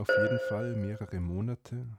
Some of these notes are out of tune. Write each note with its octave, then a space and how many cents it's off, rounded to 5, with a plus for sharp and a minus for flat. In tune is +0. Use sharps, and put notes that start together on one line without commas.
C5 -5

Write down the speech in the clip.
auf jeden Fall mehrere Monate,